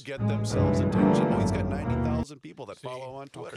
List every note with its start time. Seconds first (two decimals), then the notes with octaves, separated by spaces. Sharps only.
0.18 A1 G#3
0.51 F#1 B1 G2 E3 G#3
0.92 D3 E3 F3 G3 A3 A#3
1.34 G#1 F#2
1.83 D#2 B2 E3 A#3